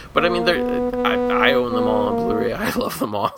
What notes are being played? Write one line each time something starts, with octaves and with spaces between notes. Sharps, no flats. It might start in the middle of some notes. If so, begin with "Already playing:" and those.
A#3
B3
B3
B3
A#3